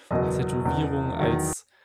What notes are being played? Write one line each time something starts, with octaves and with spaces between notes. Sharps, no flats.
F#1 E2 B2 F#3 D#5
E1 E2 C#3
E2 D#3 F#3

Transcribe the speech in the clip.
Tätowierung als